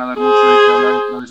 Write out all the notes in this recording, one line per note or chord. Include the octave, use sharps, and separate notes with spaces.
G#4 C5